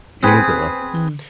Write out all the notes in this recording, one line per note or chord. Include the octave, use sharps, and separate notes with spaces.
C4 G#4 B4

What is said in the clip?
endnu bedre. Mm.